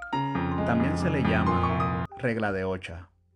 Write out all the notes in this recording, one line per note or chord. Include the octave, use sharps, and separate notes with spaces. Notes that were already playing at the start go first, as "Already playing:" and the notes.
C#3 A#5
F2
G#3
F2
C#3
F2
A#2 C6
C#6
C2
D#6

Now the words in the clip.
También se le llama regla de Ocha